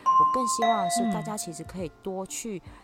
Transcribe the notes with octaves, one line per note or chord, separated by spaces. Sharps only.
C6
F5